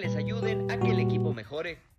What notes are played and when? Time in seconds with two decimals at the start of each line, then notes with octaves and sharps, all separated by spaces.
0.04 A#2 G3 B4
0.43 G4
0.81 A#2 G3 F#4